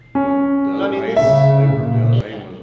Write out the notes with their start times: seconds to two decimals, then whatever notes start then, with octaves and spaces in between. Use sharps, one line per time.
0.15 C#4
1.17 C#3 E5
1.76 A#2